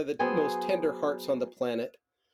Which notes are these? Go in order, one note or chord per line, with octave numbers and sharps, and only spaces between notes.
F#3 B3 G#4 C5 G5 G#5